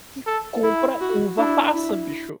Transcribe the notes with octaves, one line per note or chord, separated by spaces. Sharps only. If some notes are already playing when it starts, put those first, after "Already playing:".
A4
E4
F#4
D4 E4
E4